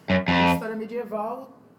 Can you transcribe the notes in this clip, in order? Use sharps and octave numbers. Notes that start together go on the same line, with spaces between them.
F#2
F2